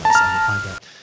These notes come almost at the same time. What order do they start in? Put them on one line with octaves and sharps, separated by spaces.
A5 A#5 F6